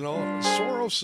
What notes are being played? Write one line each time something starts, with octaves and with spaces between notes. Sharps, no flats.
G3 D4 F4
G#4 C5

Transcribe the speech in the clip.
know, Soros